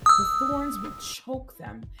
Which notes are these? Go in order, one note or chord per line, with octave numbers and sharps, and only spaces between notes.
D#6 E6